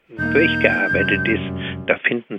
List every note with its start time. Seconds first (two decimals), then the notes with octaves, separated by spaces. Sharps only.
0.19 E1 A#3 D#4 G6
0.91 F1 F#2 G3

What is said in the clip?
durchgearbeitet ist, da finden